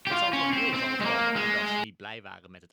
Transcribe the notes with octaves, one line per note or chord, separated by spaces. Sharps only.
G4
F4
C#4
C4
C4
G#3
A#3
G#3